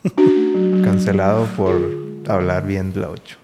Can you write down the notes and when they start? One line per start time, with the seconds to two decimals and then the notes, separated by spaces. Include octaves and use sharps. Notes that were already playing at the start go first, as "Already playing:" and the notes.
0.18 C#4 D4 F#4
0.36 A3
0.55 F#3
0.73 F#3
0.92 F#3
1.11 F#3
1.29 A3
1.48 F#3
1.66 D3 F4 G#4
1.84 D3
2.03 G#3
2.22 D3
2.40 D3